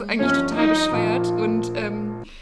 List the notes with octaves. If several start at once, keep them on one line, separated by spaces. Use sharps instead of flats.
G1 G2 F3 C#4
D#4
A#1 A#2 F3 A#3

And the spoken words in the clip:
ist eigentlich total bescheuert und ähm,